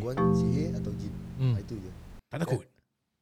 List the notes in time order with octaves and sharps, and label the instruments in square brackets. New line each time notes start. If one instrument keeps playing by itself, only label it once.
[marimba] D#2 B2 F3 A3 G4 C#6